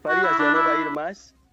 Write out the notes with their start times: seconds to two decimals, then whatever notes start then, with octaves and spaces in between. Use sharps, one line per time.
0.08 F#4
0.24 E4
0.39 D4
0.54 E4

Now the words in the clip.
Farías ya no va a ir más,